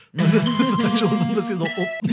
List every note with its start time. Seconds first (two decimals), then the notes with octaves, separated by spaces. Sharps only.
0.20 E3
0.47 C6
0.80 A#3
1.67 E5